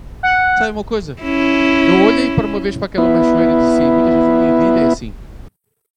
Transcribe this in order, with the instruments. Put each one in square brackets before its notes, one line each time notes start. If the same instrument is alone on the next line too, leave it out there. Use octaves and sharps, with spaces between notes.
[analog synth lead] F#5
[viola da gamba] C#4 E4
[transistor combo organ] B3 E4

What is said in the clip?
Sabe uma coisa? Eu olhei para uma vez para aquela machoeira e disse assim: muitas vezes a minha vida é assim.